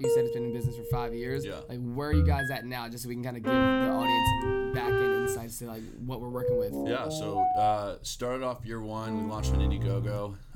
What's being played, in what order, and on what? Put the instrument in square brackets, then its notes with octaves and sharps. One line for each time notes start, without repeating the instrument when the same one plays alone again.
[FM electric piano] A#4
E2
G#6
[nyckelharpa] C4
A#5
G4
G4
[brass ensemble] B4
C#2
D#3
F#5
[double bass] A3
C2
A#1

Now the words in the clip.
You said it's been in business for five years. Yeah. Like where are you guys at now? Just so we can kind of give the audience some back end insights to like what we're working with. Yeah, so uh, started off year one. We launched on Indiegogo.